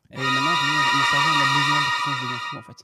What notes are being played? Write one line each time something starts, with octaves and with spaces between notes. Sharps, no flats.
B5 D6 D#6 F6 A#6